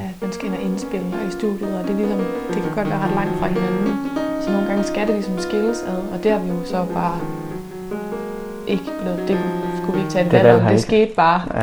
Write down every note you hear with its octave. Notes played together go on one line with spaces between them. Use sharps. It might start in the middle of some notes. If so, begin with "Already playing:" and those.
A#3
C#4
B3
C#4
F4
F4
D#4
C#4
B3
A#3
B3
F3
D#3
D#3
F3
F#3
A#3
C#4
C#4
D#4
F4
D#4
D#4
B3
F4
F4
D#4
C#4
B3
G#3
F3
D#3
F#3
F#3
G#3
A#3
C#4
D#4
F#3
F3
F3
D#3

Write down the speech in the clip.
At man skal ind og indspille og i studiet, og det, er ligesom, det kan godt være ret langt fra hinanden. Så nogle gange skal det ligesom skilles ad, og det har vi jo så bare ikke blevet, det kunne, skulle vi ikke tage det, det valg om, det skete bare.